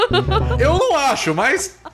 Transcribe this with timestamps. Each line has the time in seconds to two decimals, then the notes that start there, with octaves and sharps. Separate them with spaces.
0.11 B2
0.25 D2 C3
0.40 B2